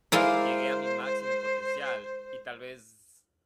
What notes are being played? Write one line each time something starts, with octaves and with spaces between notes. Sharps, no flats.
G#3 E4 A#4 C5 D5 F5